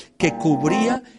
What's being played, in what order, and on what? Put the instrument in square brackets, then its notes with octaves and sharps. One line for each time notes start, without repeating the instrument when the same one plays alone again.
[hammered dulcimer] A#2 G3 G4
[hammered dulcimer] D#3 F#3 [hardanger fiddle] C4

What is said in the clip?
que cubría